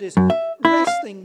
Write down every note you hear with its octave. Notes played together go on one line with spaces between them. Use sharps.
F#2
E5
E4
F5